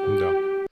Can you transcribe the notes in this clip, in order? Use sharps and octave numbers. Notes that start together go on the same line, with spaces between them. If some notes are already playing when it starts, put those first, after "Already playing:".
Already playing: G4